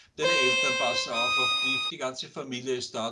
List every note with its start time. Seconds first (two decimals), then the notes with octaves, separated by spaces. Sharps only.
0.23 C5
1.14 D#6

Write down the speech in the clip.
Deine Eltern passen auf, auch dich. Die ganze Familie ist da.